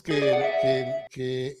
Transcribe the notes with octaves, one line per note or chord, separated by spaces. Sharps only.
G#4
D5
F#5
E5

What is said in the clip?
que, que,